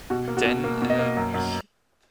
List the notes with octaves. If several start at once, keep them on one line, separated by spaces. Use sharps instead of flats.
B2 F#4
A#3
F#4
B2
A#3
B2
D#5
A#3
F#2
F#2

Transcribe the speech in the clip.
denn äh, ich